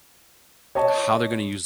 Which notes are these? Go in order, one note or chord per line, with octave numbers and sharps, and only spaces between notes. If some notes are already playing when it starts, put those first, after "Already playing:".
C#5 D#5 A5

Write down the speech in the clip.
how they're going to use